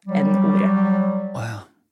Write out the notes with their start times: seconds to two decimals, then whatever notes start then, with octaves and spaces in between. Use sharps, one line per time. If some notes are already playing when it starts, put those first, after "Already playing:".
0.06 F#3 G3